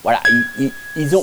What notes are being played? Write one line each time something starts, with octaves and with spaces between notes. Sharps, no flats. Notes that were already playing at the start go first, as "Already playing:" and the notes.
G#6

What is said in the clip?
Voilà, ils, ils ont.